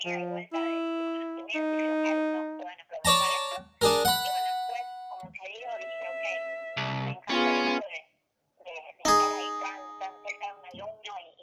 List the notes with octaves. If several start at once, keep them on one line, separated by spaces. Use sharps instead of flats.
F3
E4
D#4
C#5 D5 A5 A#5
D4 G#4 A#4
F#5 B5
E5
C2
B3 C#4 F4 G#4
D#4 G#4